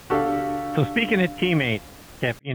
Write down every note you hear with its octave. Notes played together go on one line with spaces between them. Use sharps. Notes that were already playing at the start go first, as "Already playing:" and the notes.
C#2 D4 F#4 G4 A4 F5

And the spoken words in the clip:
so speaking of teammates, Kip, you